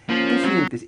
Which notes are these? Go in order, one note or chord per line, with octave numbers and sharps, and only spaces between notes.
F3 A#3 C#4
A#3 C#4
F#3 C4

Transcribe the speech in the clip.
¿Qué sientes?